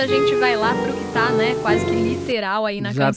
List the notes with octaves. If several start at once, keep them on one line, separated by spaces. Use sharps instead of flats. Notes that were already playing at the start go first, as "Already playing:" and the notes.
E2 C3 F3 G#4
F2 D3 G3 B3 A#4
D2 C3 D#3 A4
F#1 F#2 C#3 E3 F4